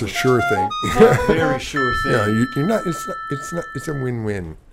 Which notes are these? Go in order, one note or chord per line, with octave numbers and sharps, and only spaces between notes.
F5
F5
C#4
D#6
B3
B4
C4
E6 A6